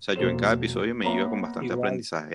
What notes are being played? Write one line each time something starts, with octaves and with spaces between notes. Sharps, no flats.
E1 F#3 A#3 A4 C5 E7
A#3 B3 C#5 E5 A#5